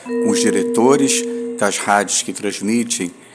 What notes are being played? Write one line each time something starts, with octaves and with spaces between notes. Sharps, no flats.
B3 A#4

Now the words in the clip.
com os diretores das rádios que transmitem